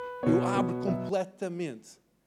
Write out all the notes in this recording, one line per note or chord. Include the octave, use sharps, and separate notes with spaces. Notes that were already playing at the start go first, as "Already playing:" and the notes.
Already playing: B4
B2 B3 C#5
B2 B3
B2 F#3 B3 E5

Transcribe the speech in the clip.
eu abro completamente,